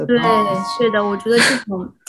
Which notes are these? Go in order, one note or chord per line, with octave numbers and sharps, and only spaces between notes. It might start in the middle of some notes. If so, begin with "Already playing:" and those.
F5 A#5 C#6